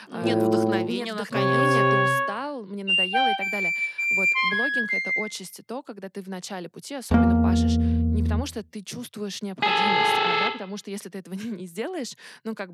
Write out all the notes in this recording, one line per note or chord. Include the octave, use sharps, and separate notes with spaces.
A2 F4
C3 C#5
F7
G5
D7
D7
C6
G#6
C7
E2 A#3
G#4 A4